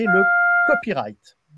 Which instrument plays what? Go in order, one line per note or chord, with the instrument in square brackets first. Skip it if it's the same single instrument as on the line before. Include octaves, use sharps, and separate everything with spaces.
[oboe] F5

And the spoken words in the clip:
est le copyright.